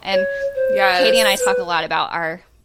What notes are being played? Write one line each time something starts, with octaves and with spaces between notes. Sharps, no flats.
C#5
C5
C5
B4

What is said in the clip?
And Yes. Katey and I talk a lot about our